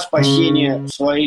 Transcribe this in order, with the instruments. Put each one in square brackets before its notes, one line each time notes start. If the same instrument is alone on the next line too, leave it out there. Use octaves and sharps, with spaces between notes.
[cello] C#3